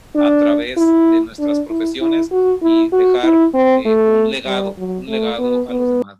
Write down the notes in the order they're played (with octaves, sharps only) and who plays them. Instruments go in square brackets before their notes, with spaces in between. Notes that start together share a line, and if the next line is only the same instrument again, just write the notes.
[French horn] D4
E4
D4
E4
E4
F#4
E4
F#4
E4
C4
A3
G3
F#3
A3
B3
B3